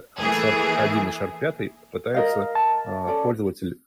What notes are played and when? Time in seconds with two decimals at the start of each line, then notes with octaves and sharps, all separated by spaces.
0.18 E3 A3 A#3 G#4
2.14 A#4 D#5 F5
2.55 A5
3.07 C#4 A4 D5